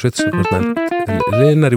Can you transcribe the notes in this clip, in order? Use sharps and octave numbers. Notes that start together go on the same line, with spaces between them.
D#4
F3
A4
A#3
E4
F4
A3
B4
D#5